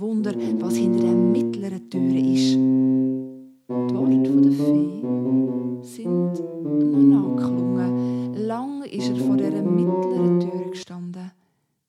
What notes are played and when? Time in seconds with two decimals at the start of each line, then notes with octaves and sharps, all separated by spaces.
0.18 B2
0.31 A#2
0.44 A2
0.57 A#2
1.94 C3
3.70 B2
4.00 C3
4.28 C#3
4.58 D3
5.02 B2
5.24 C3
5.46 B2
6.04 F3
6.34 E3
6.64 D3
6.93 C#3
7.22 B2
8.98 B2
9.19 C3
9.42 D#3
9.65 F3
9.86 F#3
10.16 F3
10.45 F#3